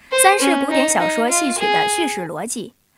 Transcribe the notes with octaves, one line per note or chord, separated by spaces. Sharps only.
C5
C#4
D#4
D#4
F4
G#4